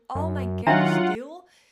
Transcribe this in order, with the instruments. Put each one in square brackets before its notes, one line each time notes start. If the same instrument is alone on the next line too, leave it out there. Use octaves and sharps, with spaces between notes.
[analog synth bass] F#2
[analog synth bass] D#3 [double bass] F#3 [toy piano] D4 E5 A#5 [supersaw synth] F4 F#5